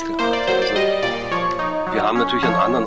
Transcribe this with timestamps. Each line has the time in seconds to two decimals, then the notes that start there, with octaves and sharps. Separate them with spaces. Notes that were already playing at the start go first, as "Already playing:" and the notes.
Already playing: E4
0.19 A#3 C5
0.33 D5
0.47 F#3 C5
0.62 D5
0.76 G3 D#5
1.03 A#2 D5
1.31 F3 C#5
1.59 D#4
1.87 F#3
2.16 C#4
2.42 F3 C#5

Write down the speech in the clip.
Theater. Also wir haben natürlich an anderen